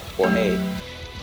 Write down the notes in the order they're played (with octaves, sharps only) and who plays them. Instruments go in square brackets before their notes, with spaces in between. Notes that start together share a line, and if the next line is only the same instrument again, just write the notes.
[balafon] F#3 A3 G4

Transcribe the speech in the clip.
国内。